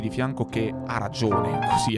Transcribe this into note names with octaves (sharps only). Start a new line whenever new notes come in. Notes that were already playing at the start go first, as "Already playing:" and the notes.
Already playing: F2 C3 G3
F1 F2 C3
A#2 G#3 D4 F4 A#5 D6
G5
G#5
G5 A#5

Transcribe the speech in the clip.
di fianco che ha ragione, così